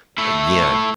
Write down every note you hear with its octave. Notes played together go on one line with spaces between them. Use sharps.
A3 E4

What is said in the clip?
Again,